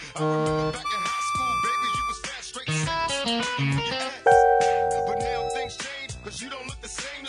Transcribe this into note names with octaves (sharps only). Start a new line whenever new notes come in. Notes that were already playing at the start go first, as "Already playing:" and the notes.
D#3
D6
D#3
E4
C#4
A#3
B4
C#3
A#4
C4
A#4 C#5 F#5 G5 G6